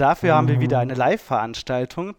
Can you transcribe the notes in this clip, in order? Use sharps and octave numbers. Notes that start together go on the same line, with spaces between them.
B2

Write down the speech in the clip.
dafür haben wir wieder eine Live-Veranstaltung,